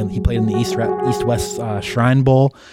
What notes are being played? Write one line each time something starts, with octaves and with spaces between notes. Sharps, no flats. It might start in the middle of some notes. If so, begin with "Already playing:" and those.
Already playing: F#3 G#3 F#4 G#4
F#4
G#4
F#4
G#4
F#4
G#4
F#4
G#4
F#4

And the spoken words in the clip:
In, he played in the East East West uh, Shrine Bowl